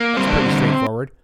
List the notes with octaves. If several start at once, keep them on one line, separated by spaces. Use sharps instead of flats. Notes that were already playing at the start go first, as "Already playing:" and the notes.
Already playing: A#3
G3 C4
D4
C4
D3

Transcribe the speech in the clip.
That's pretty straightforward.